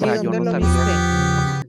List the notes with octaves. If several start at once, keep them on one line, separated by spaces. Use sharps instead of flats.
F3
E2 B3 G4
C#3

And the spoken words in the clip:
sea, yo no lo sabía viste?